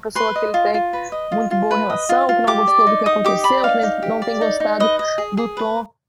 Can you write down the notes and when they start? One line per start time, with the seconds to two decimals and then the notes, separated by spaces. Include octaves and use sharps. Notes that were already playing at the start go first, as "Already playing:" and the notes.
0.15 B4 C6
0.36 D#5
0.54 F4
0.74 F4
0.93 B4
1.12 D#5
1.32 F4
1.51 F4
1.71 B4
1.90 D#5
2.09 F4
2.29 F4
2.47 G4 D6
2.67 D5
2.87 D#4
3.06 D#4 D#6
3.25 G4 D6
3.44 D5 B5
3.63 D#4 F5
3.83 D#4
4.03 G4
4.22 D5
4.41 D#4
4.60 D#4
4.80 B4 D#5
4.99 D#5
5.18 G#4
5.37 G#4
5.57 B4